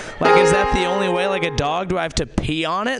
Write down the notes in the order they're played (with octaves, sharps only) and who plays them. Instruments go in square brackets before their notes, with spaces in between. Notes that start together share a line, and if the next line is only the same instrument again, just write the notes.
[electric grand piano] C4 G#4 A#4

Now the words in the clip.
Like, is that the only way? Like a dog, do I have to pee on it?